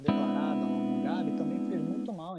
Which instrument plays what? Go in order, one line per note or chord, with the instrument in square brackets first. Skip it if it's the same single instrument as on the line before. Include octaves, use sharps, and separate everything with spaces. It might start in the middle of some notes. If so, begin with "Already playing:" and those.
[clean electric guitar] G#3 B3 C4 D4 E4